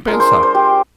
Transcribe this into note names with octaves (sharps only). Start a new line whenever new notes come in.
G#3 D4 F4 A#4
C5
D5
C5
G4